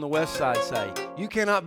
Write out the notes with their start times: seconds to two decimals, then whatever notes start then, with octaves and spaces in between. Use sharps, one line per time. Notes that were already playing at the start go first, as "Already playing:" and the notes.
0.13 F3 A#3 C#4
0.35 C5
0.55 C#5
0.75 A#4
0.96 G4